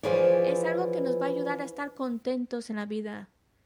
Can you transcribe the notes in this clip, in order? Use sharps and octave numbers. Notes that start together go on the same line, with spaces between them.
E3 F3 G#4 B4 C#5 D5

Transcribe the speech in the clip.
es algo que nos va a ayudar a estar contentos en la vida